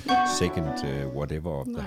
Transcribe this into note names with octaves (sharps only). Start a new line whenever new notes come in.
B3 D4 F#5 C#6 G6
D4 F#4
C#4 E4
B3 D4
C#4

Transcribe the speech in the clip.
second uh, whatever of the Nej.